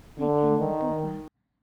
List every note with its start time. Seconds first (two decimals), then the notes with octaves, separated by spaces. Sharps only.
0.18 D3
0.60 D#3